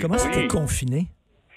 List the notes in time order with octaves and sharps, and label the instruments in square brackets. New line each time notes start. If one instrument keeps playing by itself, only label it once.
[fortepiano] B3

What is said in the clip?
Comment t'es confiné?